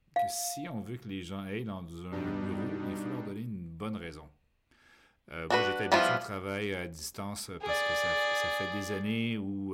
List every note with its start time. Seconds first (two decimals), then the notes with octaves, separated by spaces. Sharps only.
0.16 F5
2.12 G2 B2 G3 D4 D#4
5.50 D4 F#4 B4
5.92 F3 G3 B3 E4 F4
7.62 G#4 D5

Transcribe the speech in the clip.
que si on veut que les gens aillent dans un bureau, il faut leur donner une bonne raison. Euh, moi, j'étais habitué au travail à distance parce que ça, fait des années où